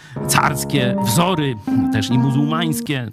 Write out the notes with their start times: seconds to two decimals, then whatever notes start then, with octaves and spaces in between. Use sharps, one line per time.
0.16 C#2
0.77 G3
0.98 A#5
1.67 C4
2.11 A#3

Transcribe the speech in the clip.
carskie wzory, też i muzułmańskie.